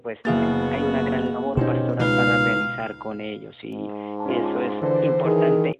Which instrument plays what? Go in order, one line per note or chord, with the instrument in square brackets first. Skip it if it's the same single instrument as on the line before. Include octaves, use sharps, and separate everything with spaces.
[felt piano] F#1 E4 A6 [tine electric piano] A#3 G#4 F5 [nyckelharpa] B3 F#4
[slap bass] B2 [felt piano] C4 C#4 D#4 [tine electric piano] G4
[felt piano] C#2 [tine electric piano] D#4 B4 [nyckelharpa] F5
[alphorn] G#2
[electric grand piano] C#4 F4
[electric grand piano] D3 E3 [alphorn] C5
[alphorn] D#3 [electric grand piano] E3 [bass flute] G#4